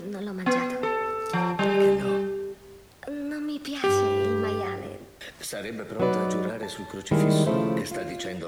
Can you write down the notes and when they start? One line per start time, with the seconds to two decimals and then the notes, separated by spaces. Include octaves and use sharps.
0.46 B3
0.83 A4
1.33 F3
1.59 G3
3.84 G2 G4
6.00 F#3 D#4 B4 D5
6.63 A5
7.11 D#2 D#3 G3 G#3 E4
7.46 D#2 C#3 F3 A3 E4 C5
7.91 F4